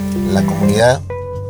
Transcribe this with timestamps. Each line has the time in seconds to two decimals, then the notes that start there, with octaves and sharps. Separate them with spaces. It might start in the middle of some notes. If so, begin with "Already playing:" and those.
Already playing: G3
0.30 G2 E3